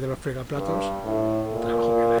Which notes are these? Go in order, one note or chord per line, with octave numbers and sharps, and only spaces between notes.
G2
A2
A#2